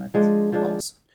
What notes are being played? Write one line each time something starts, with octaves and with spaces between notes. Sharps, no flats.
F3 G#3 D4
F3 G#3 D4